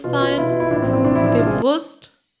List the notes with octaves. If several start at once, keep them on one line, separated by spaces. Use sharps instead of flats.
B2 F4
F4
B2 E4
E4
A2 D4
C4
F3
C4
A2 D4
E4
F3
E4
C3 F4
G#4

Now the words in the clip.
sein, bewusst